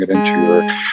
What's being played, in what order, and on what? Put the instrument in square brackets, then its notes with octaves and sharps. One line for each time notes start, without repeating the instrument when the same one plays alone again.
[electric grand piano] G#3 [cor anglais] G#5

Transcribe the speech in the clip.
it into your